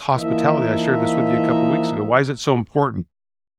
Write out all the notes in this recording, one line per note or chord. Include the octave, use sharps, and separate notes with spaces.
E3 F3 A#3 D#4 D#5 E5